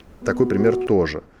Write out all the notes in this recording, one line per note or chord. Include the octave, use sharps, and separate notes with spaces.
B3
F#4
F#4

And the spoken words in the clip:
такой пример тоже.